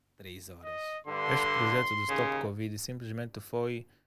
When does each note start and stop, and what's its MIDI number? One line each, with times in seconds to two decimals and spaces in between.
0.64 0.98 75
1.07 1.87 43
1.07 1.87 50
1.07 2.42 84
2.08 2.41 39
2.08 2.41 49